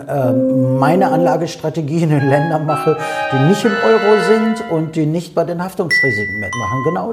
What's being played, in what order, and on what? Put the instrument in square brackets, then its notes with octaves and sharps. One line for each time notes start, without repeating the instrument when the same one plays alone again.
[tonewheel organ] C4
[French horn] C4
[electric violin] C#4 [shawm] G#5
[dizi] D#4 [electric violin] F#4 G5 [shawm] E5 [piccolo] E6
[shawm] D#4 [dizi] C#5 [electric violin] D#5 G#5 [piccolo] G5
[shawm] A4 [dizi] A#4 [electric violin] F5 B5 [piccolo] F#6
[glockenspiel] B6
C6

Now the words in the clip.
äh, meine Anlagestrategien in Ländern mache, die nicht im Euro sind und die nicht bei den Haftungsrisiken mitmachen. Genau